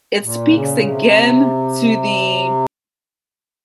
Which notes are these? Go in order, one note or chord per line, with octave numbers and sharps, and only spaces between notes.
A#2
C#3
C3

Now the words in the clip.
it speaks again to the